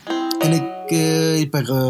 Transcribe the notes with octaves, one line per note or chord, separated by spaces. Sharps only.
G#3 C4 E4
F#3 D#5
G#4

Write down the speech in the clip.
எனக்கு இப்ப